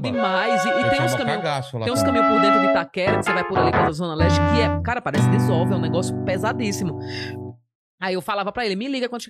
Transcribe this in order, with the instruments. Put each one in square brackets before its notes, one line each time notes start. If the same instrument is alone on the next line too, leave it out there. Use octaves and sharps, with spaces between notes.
[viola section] C#5 F#5
[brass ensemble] C#4 E5
[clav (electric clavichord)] G#1 G3 E5
F4 G#4 A4 F5
F#2 B2 D3
G2 D3 F3 G#3 A3 B3
[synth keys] F2 D#3 E3 [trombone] D4
[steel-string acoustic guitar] G2 B2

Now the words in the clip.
demais. E, e tem uns caminhos. Tem uns caminhos por dentro de Itaquera, que você vai por ali É. pela Zona Leste, que é, cara, parece desove, é um negócio pesadíssimo. Aí eu falava pra ele, me liga quando.